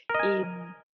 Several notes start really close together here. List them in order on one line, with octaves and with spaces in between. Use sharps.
A#4 D#5 G#5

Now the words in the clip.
Et,